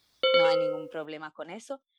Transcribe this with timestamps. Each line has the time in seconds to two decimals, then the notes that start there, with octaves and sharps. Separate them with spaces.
0.23 C5
0.34 C5
0.45 B4